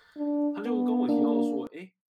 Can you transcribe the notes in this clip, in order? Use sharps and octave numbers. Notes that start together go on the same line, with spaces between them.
D4
B3
A#3 D4